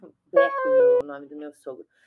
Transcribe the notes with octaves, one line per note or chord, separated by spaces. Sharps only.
C#5
C5
B4